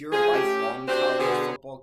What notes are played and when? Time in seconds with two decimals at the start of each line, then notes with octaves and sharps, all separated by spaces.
0.11 F3 G#4
0.33 A3 C#4 G4
0.88 C4 D4 F#4 G4 C5
1.19 B2 D3 B3 G#4